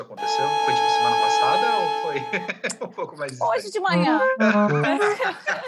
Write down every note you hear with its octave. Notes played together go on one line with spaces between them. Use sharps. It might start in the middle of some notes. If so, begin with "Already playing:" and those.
A4 G#5
F3
D#4
C5
A3
G#3
D3
C#4
G#4